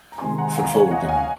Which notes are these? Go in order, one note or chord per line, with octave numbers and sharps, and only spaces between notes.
A#5
C3 D#3 G#3 G#5 C6
F#5 A#5
F5 G#5
C#5 F5
D#5 F#5
F5 G#5